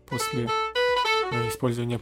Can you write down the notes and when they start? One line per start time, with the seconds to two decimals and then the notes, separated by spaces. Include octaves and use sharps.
0.11 B4
0.20 A4
0.47 A4
0.75 B4
0.96 B4
1.04 A4
1.23 F#4
1.31 A4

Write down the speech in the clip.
после э, использования